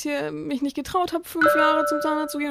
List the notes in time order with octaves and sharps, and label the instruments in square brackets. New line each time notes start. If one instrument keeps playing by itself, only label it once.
[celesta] D5 E6 F#6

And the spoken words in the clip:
hier mich nicht getraut habe, fünf Jahre zum Zahnarzt zu gehen